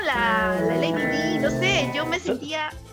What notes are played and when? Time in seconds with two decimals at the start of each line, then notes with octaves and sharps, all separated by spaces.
0.15 F#3 G#3
0.56 E3
0.93 G#3
0.97 D#3 A3
1.38 C3
1.78 B2 B3